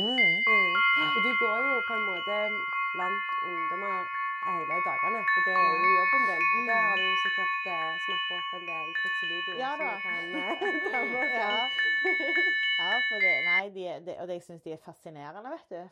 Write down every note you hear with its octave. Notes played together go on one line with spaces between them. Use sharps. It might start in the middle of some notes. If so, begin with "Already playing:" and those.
Already playing: F#7
C7
C#6
F6
F#7
C7
C#6
F6
F#7
C7
C#6
A6
C#6
C#7
C#6
A6
C#6
C#7
C#6
A6
C#6
C#7
C#6
D#7
A6
F#7
A6
D#7
A6
F#7
A6
D#7
A6
F#7
A6
C#7
A6
F#7
A6
C#7
A6
F#7
A6
C#7
A6
F#7
A6
C7